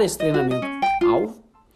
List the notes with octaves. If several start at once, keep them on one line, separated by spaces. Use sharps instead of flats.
D#5
F#4
D#5
C#4
G5
F4